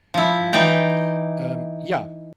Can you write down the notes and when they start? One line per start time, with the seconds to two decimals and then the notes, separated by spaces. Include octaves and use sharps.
0.14 F3 E4
0.53 E3 D#4 D5 G5 A#5